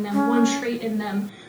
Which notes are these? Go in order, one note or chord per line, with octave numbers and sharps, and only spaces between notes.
C#4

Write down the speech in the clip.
them, one trait in them,